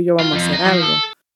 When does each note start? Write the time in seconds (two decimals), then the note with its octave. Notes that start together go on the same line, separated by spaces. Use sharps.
0.20 F4
0.33 F2
0.53 D#4
0.65 F3
0.82 A4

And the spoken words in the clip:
y yo vamos a hacer algo.